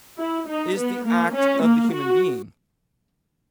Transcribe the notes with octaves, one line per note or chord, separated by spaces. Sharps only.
E4
D#4
B3
A#3
C#4
A#3
F#4